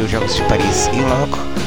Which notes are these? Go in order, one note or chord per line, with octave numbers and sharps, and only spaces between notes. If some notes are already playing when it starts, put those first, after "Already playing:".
B4
A4
G#4
A4
G#4
F#4
G#4
B4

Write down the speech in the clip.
os Jogos de Paris em loco.